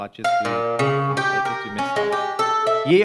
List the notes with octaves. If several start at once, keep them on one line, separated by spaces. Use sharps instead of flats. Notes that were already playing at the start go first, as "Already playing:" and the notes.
F5
A#2
C#3
G4
A#4
C#4
G#3
G4
A4
E5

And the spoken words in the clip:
acestui, al acestui mesaj. Ei